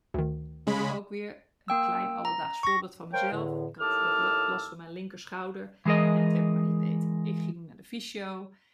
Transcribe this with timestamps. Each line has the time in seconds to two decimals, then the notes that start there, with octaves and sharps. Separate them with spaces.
0.14 D2 D#3
0.67 C#3 G#3 B5
1.68 A#3 G5 E6
2.25 A#5
2.63 C#6 A#6
3.12 A#4 C5 C#5 F5 G5
3.31 E2 A2 D3
3.80 D#2 A2 A5 D6 E6 F6
5.85 E3 G#3 G#4 A#4 D#5